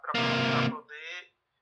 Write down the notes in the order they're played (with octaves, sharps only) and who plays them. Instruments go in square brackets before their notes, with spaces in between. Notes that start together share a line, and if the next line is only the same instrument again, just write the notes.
[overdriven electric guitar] C3 A#3